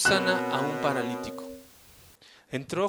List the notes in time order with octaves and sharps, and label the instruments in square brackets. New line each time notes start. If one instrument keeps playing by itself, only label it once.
[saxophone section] B2 [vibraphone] C4 A#4 C#5 [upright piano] F#6